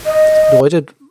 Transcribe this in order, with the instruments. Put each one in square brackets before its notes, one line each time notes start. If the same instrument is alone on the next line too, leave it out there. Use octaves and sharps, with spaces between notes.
[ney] D#5